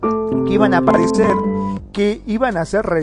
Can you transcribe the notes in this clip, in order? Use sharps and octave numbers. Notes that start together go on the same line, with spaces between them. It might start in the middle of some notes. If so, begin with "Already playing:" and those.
A3 D6
C3
C4
A3 C6
G2
C6
B5
G2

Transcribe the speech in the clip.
que iban a aparecer que iban a ser